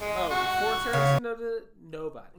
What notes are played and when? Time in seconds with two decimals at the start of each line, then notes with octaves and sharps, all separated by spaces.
0.01 G#3
0.31 F#4
0.93 C#3 C#5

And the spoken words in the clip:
Oh, before Tarantino did it, nobody.